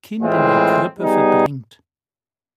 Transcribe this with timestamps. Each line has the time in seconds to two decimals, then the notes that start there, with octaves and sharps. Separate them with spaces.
0.21 A2 E3 G#3 C4 F4
0.99 G3 B3 D#4 G#4